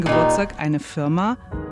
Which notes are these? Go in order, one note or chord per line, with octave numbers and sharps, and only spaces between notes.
A#2 G3 D#4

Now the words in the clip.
Geburtstag eine Firma,